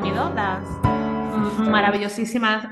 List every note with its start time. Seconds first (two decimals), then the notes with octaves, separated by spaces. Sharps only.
0.01 F#1 F#2 E3 G3 C#4 C#6
0.43 B5
0.84 D2 D3 A3 C#4 B5
1.66 A1 A2 G3 D4